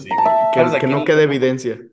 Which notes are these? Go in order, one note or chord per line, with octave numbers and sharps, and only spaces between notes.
A#5
A5
E5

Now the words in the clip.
así, güey. Que, no quede evidencia.